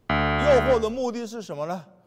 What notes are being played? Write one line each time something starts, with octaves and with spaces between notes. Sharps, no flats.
D2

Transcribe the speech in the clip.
诱惑的目的是什么呢？